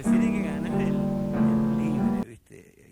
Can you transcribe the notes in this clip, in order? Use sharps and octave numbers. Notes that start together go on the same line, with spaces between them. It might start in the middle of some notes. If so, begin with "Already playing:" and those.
G2 E3 G3 A#3 D#4
F2 D3 G3
E2 C#3 F3 A3
E3 G3 A#3